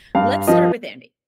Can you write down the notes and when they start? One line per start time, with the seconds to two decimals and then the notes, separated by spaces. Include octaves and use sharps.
0.15 G2 F5
0.47 F3 D#5